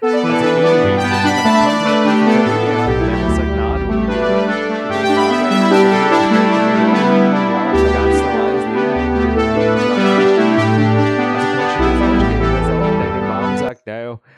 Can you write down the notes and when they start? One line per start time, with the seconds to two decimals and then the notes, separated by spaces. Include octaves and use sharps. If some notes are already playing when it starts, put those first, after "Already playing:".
0.02 B3 A4
0.13 D5
0.23 E3 B4
0.33 A4
0.43 D4 B4
0.63 B3 D5
0.84 G2
0.97 G5
1.03 B3
1.10 A5
1.23 D4 B5
1.34 B5
1.44 A3 A5
1.54 E5
1.64 D4 D5
1.84 A3 B4
2.04 D4 G4
2.25 B3 A4
2.46 A2 A4
2.66 D4
2.75 A4
2.86 B1 G4
2.99 E4
3.07 A3
3.13 G4
3.27 D2
3.48 G3
3.67 A1
3.88 A3
4.07 D4 B4
4.21 D5
4.28 G3
4.35 B4
4.48 D4 A4
4.69 A3
4.89 G2 G4
5.03 G5
5.09 D4
5.16 B5
5.29 B3 E5
5.50 G3 E5
5.60 E4
5.70 D4 G4
5.91 G3 A4
6.11 D4 E4
6.31 A3
6.51 D4
6.72 G3
6.92 B3
7.12 G3
7.32 D4
7.53 B3
7.72 D2 G4
7.94 B3 E4
8.13 D4 G4
8.33 A3
8.54 D4
8.74 B3
8.94 D2 G4
9.15 A3 G4
9.35 A2 A4
9.56 D4 B4
9.76 B3 B4
9.89 D5
9.96 G3
10.03 E5
10.16 D4 G4
10.36 A3 E4
10.57 A2 G4
10.77 D4
10.98 D4
11.17 B3
11.38 D4
11.58 B3
11.78 B1 E4
11.99 G3
12.19 A1 G4
12.40 E3 A4
12.60 E2
12.80 G3
13.01 G2
13.20 B3
13.41 B3 B4